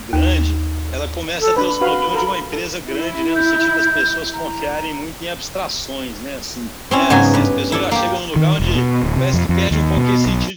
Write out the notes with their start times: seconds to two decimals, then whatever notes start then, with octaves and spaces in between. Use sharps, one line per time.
0.13 D#2
1.40 A4
1.57 D4 B4 B5
1.81 F#4 B4 F5
2.14 A4 A#4
2.53 A4
2.87 E4
3.36 G6
4.34 A#5
6.91 C4 C#4 E4
7.10 G#2 C#3 F#3 B3 D#5 G#5
7.34 G2 B4
7.72 E4 A4 D5
7.91 A#3 G4
8.36 D#3
8.60 E1
8.75 B2
9.04 D1
9.16 C3
9.33 F2
9.49 F2
9.71 D#2
9.97 B2
10.26 B1